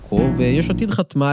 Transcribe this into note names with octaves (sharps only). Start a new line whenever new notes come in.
A#1 E3 F#3 D4